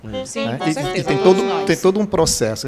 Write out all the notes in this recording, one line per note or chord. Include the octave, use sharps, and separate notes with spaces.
C4
C#4
F#3 F#4
F#3 F#4
G3 G4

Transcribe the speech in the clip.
Sim, né? com certeza, e, e tem, todo, nós. tem todo um processo.